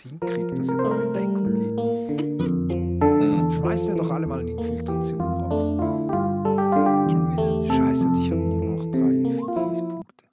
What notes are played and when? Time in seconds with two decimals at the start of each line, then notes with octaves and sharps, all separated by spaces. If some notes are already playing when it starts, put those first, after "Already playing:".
0.22 F3 A#4
0.52 C3
0.69 A#4
0.79 C5
0.85 A3
0.91 A#4
1.15 G3
1.46 A2
1.78 A#3
2.09 D3
2.40 F2
2.70 F3
3.01 D3 A4
3.33 E2
3.65 F3
3.96 E3
4.26 E2
4.58 A#3
4.88 E3 G4
5.20 F2 F4
5.51 A3 D4
5.79 F4
5.82 D3 E4
6.09 G4
6.13 G2 F4
6.45 G3 A4
6.58 G4
6.72 D3 F4
6.86 G4
7.07 E2
7.38 A3
7.69 C3 A4
8.01 F2
8.31 E3
8.62 E3
8.94 C3
9.25 A#3
9.48 F4
9.56 F3 E4